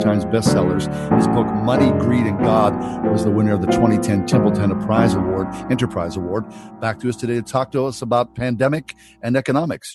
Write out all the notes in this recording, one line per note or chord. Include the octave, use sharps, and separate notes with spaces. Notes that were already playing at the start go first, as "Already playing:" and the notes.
Already playing: A2 F3 G#3
D2 D3 F#3
A1 A2 F#3 A3 C#4
F#2 C#3 G#3 D4
A1 A2 F#3 B3
A2 F3 A3
A2 F3 B3 F4
G#1 G#2 F#3
B1 A2 F#3 C#4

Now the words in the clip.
Times bestsellers. His book, Money, Greed, and God, was the winner of the 2010 Templeton Prize Award, Enterprise Award. Back to us today to talk to us about pandemic and economics.